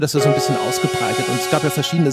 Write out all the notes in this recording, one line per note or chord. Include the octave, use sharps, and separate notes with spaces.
C#4 F#4 G#4 D#5 F#5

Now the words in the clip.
das ja so ein bisschen ausgebreitet und es gab ja verschiedene